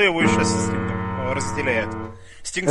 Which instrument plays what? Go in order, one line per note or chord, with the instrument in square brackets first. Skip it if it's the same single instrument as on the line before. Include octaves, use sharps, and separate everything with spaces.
[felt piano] F#2 A2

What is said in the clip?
его еще со Стингом э, разделяет? Стинг